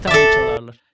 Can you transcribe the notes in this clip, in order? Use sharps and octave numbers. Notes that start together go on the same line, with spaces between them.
A4 D5 E5